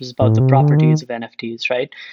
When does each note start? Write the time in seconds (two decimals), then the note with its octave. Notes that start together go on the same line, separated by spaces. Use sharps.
0.21 A2
0.40 C3
0.60 D3
0.78 D#3